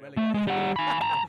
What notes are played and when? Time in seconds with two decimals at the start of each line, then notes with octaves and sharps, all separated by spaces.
0.17 A3
0.34 G#3
0.47 G3 F#5
0.76 G#5 B5
1.01 A5 A#5